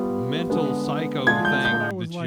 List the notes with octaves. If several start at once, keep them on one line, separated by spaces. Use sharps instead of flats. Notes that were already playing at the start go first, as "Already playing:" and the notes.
Already playing: G3 B3 F4
D3 G#3 B3
D3 G#3 D4 F4 G#6
G6
G6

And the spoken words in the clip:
mental psycho And that's thing what I was that like.